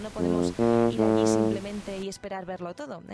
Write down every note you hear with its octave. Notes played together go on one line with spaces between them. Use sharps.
F2
A#2
A2